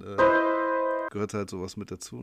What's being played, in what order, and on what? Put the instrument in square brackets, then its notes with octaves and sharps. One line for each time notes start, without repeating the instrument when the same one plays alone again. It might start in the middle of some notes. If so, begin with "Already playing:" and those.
[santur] E4 B4 C5 D#5